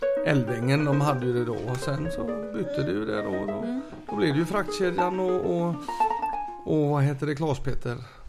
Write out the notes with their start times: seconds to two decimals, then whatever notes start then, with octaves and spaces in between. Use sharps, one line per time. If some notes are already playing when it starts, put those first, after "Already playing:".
0.02 B4 C#5
0.17 D#4
0.32 D#4
0.47 G4
0.62 B4
0.78 D#4 B4
0.92 D#4 C5
1.07 G4
1.22 B4
1.37 D#4
1.53 D#4
1.67 G4
1.82 B4 C5
1.97 D#4
2.05 C#5
2.13 D#4
2.27 G#4 D5
2.43 B4
2.58 D#4
2.72 D#4
2.88 G#4
3.03 B4
3.17 D#4 D#5
3.33 D#4 D#5
3.48 G#4 E5
3.62 B4
3.77 D#4
3.93 D#4
4.08 G#4 G#5
4.23 B4
4.38 D#4
4.53 D#4
4.68 G#4
4.83 B4
4.98 D#4 A5
5.13 D#4
5.28 G#4
5.43 A4
5.59 D4
5.73 D4
5.88 F4 A#5
6.00 A4 A5
6.10 A#5
6.19 D4 A5
6.33 D4 G#5
6.48 F4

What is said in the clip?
Älvängen de hade ju det då. Och sen så bytte det ju det då. Då, då blev det ju fraktkedjan och, och, och vad heter det Klas-Petter.